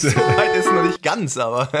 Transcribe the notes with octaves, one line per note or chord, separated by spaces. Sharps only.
F#4 A4
E4 F#4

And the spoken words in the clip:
so weit ist noch nicht ganz, aber.